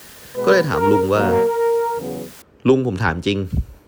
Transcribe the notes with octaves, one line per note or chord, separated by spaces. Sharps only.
B2 G#3 B3 B4
A#4
B2 F#3 A#3 A#4
E2 C#3 F#3 B3